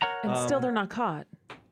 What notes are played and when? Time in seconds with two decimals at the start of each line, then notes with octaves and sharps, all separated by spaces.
0.02 A#4 C#5 F#5 A#5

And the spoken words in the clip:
And still, they're not caught.